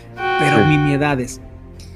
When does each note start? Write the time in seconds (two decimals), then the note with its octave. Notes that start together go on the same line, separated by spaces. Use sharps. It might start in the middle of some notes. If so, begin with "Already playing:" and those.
0.18 F#4 G5